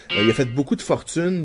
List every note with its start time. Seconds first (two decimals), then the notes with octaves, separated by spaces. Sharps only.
0.11 F3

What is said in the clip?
Euh, il a fait beaucoup de fortune.